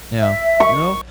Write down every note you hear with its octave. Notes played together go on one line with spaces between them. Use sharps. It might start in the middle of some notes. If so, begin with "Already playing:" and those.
E5
C#6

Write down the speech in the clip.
Yeah. you know